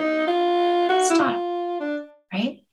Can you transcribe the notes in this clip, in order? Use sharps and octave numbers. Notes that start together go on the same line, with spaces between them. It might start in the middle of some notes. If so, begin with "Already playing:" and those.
Already playing: D#4
F4
F#4
E4
F4
D4